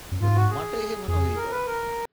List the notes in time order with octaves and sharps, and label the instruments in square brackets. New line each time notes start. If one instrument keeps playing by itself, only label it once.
[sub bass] F#2
[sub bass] G#2 [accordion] F4
[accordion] F#4
G#4
[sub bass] F2 [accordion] G#4
[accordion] A#4
B4
A#4